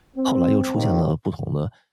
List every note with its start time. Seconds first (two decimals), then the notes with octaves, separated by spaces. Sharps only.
0.16 C4
0.73 D#2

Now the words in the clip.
后来又出现了不同的